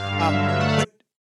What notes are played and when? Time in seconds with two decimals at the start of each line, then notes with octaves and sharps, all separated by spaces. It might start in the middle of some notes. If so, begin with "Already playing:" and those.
Already playing: G2 F5
0.12 D3
0.19 E5
0.34 F#3
0.48 E5
0.56 A3 F#5
0.69 F5